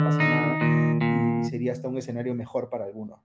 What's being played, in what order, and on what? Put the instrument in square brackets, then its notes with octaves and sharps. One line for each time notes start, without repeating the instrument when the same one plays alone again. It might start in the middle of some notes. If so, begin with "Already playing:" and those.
Already playing: [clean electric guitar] D3 [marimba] D#3
[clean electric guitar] D#4
[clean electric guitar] A#2 [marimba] D#3
[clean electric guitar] A#2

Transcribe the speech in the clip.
pasa nada y, y sería hasta un escenario mejor para algunos.